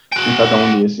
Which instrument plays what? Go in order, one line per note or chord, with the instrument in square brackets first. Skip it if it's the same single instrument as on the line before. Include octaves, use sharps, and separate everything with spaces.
[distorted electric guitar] F#4 G5